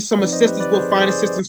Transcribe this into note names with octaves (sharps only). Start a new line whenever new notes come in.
F3 C4 D#4 B4 D5
C5 D#5
G4 B4
B4 D5
G#4 C5
D5
G#4 C5